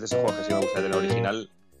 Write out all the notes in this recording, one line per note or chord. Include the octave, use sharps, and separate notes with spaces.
B2
D#4
E4
C5
G3
G3
A#2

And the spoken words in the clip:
de esos juegos que sí me gustaría tener original.